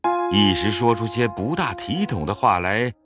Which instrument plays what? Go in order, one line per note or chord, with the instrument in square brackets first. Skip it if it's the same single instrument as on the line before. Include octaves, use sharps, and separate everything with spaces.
[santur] F4 [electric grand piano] G#5